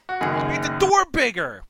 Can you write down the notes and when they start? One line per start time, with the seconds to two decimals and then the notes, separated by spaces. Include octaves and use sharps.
0.09 F#4
0.21 F#1 F#2 D#3 G#4